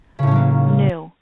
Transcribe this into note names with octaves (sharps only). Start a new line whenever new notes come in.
A2 C#3 F#3 A#3 C#4